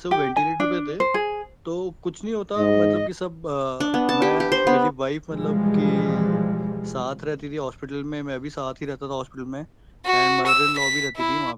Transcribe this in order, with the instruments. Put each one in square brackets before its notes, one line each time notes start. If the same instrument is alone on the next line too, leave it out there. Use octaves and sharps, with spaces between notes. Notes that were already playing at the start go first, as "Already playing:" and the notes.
[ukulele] G4
G#5
D4
C5
G#4
[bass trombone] G#2 [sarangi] D#5
[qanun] D4
B3
A5
G4
G4
C5
B3
[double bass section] B2 E3 F3 G3 G#3
[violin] F#4
E6
B6
E4